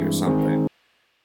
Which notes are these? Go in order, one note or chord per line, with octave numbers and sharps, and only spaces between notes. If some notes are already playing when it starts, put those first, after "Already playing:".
Already playing: G2 E3 G#3 C4 E4
D#3 G#3 C4 D#4